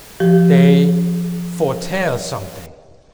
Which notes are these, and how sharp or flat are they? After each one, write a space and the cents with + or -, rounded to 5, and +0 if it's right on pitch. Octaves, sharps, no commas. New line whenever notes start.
F3 -5 G4 -25